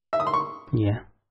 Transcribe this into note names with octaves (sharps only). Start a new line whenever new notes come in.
E5
D#6
C6
C#6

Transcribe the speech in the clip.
Ya,